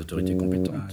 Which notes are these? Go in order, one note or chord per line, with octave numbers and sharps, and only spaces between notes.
F#2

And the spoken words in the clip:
autorités compétentes.